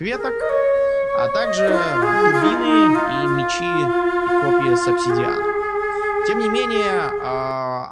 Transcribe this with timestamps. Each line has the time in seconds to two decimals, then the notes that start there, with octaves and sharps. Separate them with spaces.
0.12 G#4
0.19 A#4
0.41 D#5
0.49 C#5
1.42 D#5
1.68 D#4
1.72 F4
2.02 G#4
2.33 F4
2.42 D#4
2.50 F4
2.64 D#4
2.95 F4
3.26 F4
5.10 G#4